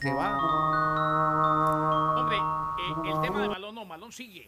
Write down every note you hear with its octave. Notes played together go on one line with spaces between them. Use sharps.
C#3 A#6
D#6
E3 C#6
D#3 D#6
F#6
E6
D#6
C#6
A#5
D#3
E3
D#3
F#3
G#3